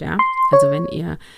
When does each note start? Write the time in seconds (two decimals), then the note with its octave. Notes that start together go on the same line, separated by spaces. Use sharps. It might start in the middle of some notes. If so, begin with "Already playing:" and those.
0.19 C6
0.53 C#5